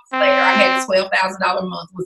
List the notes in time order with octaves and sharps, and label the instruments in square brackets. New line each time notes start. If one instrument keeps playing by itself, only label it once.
[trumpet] C4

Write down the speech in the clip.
later, I had a $12,000 month,